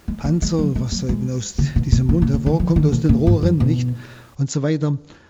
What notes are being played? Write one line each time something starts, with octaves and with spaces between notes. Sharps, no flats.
G#3
A#3
G#3
F#3
G#3
F#3
G#3
C#3
B2
B2
B2
A#2
B2
D#3
F3
D#3
B2
A#2
G#2
F#2
B2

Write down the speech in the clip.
Panzer, was eben aus diesem Mund hervorkommt, aus den Rohren, nicht? Und so weiter.